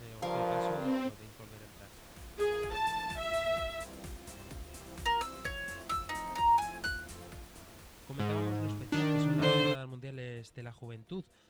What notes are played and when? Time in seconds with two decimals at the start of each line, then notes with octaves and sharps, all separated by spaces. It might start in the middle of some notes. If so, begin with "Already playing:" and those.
0.22 G2 F3 A#4 F5
0.74 C4
2.38 G#4
2.72 A5
3.19 E5
5.06 A#4
5.21 E6
5.45 C#5
5.89 E6
6.09 D#4
6.35 A#5
6.58 G#5
6.84 F#6
8.19 G#2
8.92 D#3 D4
9.39 D3 C5